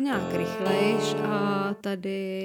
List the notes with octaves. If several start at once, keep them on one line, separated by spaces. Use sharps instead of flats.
F1 F2 A3
D3 F#3 G#3